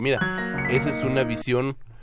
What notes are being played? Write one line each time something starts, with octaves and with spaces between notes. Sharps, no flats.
F#6
F#3 G#6
A#3 A#6
C#2 C#7
B6
A#3
C#7
D#4
D#4
D#4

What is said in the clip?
Mira, esa es una visión